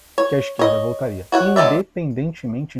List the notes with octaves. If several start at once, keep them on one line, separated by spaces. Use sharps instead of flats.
C#5
C#5 D#5
F#4 C#5 F#5
F#3 G#3 C4 D5 E5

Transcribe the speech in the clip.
que a esquerda voltaria, independentemente